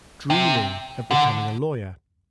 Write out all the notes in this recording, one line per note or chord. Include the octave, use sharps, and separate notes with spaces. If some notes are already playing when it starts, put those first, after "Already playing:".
C3
D3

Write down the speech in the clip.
dreaming of becoming a lawyer.